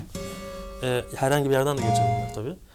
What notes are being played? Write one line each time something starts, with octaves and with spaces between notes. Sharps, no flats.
G3 C#5
A#2 G#3 F5